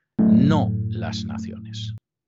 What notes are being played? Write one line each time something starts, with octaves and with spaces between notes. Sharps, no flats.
F#2 A2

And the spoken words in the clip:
no las naciones.